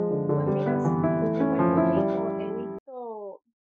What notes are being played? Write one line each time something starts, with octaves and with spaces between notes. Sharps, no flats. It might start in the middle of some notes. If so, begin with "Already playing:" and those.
Already playing: F3 G#3
D3
D3
G3
B3
E3
E4
A3
C#4
F3
E4
G3